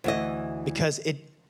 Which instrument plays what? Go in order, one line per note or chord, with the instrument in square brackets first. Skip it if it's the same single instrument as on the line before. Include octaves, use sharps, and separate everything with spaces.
[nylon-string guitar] D2 E3 D#5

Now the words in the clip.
Because it